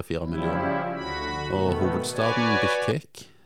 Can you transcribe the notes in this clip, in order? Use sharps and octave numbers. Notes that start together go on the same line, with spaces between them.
C#3 F3 G3 E4
D2 F#4 B5
G#2 B2 D#3 A3 B3
F#4 B4 C#5 D5 G#5